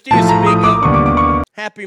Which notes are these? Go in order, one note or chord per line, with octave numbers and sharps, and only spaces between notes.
A2 F3 A3 A5
A#5
D#6
D6
D#2 D3 G3 B3 D4 C#6
D6
D6
C#6